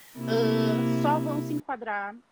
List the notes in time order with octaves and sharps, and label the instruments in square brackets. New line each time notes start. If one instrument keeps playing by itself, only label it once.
[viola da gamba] C3 A#3 E4